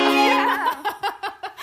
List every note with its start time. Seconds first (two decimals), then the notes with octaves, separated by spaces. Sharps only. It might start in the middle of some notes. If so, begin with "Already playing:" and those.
Already playing: C#4 F4 G#4
0.17 G#5